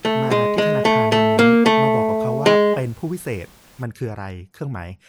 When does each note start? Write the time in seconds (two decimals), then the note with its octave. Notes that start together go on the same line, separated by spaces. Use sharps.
0.05 A3
0.31 G#3
0.58 G#3
0.85 A3
1.12 A3
1.39 A#3
1.66 A3
2.46 G#3